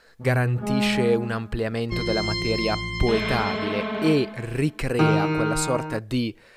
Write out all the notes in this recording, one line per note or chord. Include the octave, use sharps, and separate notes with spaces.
B2
G#3
A1 F3 C6
G#3 A3
D#3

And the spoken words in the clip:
garantisce un ampliamento della materia poetabile e ricrea quella sorta di